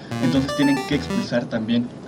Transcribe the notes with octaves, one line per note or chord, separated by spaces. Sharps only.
A#2
E3
E2
D5
A5
G4
E2
G3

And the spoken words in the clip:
entonces tienen que expulsar también